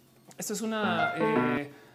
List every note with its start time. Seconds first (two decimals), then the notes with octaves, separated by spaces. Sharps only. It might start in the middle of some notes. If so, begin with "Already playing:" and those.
0.83 A2
0.99 F5
1.20 A3
1.36 B2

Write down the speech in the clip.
Esto es una eh,